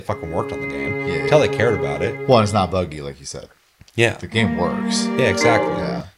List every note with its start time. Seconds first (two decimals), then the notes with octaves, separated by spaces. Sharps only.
0.10 C#3 G#4
4.32 E3 G3 A#3
4.94 G4 A#4 D5
5.41 D3 F3 D#4 C5 G#5